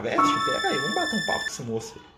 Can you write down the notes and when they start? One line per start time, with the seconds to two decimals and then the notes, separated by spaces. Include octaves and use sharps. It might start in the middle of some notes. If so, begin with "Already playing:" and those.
0.18 C#6 E6 A6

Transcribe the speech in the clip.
veste, pega aí, vamos bater um papo com esse moço,